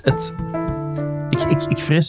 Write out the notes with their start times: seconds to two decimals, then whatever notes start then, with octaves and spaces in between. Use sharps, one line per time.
0.10 E3 A4
0.39 E3
0.54 E4
0.68 D3
0.98 D4
1.34 F4
1.41 E4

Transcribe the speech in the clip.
het, ik, ik, ik vrees